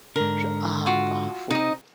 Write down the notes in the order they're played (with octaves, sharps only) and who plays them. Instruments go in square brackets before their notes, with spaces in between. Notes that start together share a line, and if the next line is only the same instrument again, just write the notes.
[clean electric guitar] G#2 D3 [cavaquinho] A#4
[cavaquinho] F4 F#4
[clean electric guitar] C3 C4 [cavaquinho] D#4 D#5